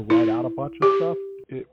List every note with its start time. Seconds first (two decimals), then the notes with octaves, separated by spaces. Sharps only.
0.10 E4
0.82 G4